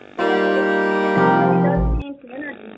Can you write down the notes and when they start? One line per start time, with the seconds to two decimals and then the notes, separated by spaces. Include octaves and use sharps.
0.19 G3 A#3 D#4 F4
1.17 C3 F3 G4 A#4
1.76 A1